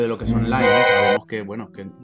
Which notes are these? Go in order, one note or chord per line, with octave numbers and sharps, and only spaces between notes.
A1 A#2
B4 C5 D#5 F#5 G5